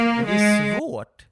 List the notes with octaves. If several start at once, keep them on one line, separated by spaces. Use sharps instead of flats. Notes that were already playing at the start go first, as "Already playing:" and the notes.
Already playing: A#3
G#3